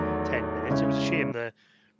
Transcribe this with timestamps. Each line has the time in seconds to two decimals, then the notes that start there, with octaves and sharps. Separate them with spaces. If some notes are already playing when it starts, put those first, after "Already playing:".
Already playing: E2 D#3 F#3 A3
0.70 C#3 G#3 C#4 E4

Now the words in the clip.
ten minutes. It was a shame that